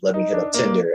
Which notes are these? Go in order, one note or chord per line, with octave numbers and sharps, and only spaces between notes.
D#4
D4
A#3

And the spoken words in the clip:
Let me hit up tinder.